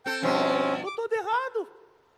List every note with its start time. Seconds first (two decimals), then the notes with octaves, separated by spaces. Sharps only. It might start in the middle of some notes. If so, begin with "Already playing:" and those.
0.06 C4 A4 G5
0.22 G2 B2 F3 C4 C#4
0.86 D6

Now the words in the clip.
Estou todo errado.